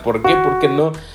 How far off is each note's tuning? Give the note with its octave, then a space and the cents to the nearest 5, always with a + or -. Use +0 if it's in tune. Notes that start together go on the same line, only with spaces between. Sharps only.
F#4 +5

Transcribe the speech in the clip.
¿Por qué? Porque no